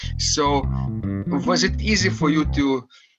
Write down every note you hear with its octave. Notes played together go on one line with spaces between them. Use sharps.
E1
B1
C2
A2
G2
F3
B3
C#2
A2
E3
C2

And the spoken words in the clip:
So was it easy for you to